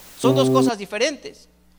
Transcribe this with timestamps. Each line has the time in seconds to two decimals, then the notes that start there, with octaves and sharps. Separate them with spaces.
0.24 C3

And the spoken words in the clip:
Son dos cosas diferentes.